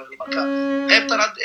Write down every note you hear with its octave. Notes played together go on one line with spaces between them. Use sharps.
C#4